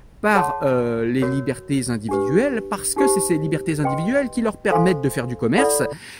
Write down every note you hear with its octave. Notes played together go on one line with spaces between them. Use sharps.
G#4 C#5 F#5 A5 C6
F#4 A#4 C#5
D4 G4 B4
D#4 G4 C5
B4 D#5 G5 C6
A4 C5 F5 G#5 C6
E4 A4 D5 F#5 B5